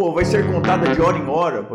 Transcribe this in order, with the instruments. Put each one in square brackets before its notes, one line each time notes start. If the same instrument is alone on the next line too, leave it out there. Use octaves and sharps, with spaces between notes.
[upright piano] D2 D3 F#3 [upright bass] A2
[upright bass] G2
A2
C3
B2
A2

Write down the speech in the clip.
ou vai ser contada de hora em hora,